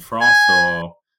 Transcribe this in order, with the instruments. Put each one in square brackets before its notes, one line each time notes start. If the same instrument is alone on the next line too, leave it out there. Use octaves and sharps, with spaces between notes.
[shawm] G#5